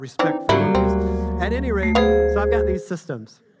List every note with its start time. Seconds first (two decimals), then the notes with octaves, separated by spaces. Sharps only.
0.19 E3 C4 D4 D#4
0.49 G#2 F#3 G3 A#3 E4
0.75 D2 C4
1.83 A3
1.95 B3 G#4 C5 F5